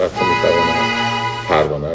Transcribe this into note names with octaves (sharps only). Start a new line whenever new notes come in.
A#2 G#4 B5 F#6